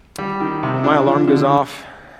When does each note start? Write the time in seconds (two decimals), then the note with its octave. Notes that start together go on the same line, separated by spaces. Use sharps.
0.18 G3
0.40 D#3
0.63 C3
0.84 D4
1.06 F3
1.28 D3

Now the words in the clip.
when my alarm goes off